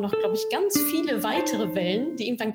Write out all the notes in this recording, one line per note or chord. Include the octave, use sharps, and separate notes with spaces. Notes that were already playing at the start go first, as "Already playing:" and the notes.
A4
D4
D#4 C5 C#5 A5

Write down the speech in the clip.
noch, glaube ich, ganz viele weitere Wellen, die irgendwann